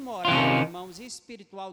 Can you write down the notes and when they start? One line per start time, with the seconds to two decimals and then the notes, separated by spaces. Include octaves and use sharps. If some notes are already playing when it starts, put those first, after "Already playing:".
0.25 F4
0.28 E3
0.31 C3
0.34 C#4
0.37 D#3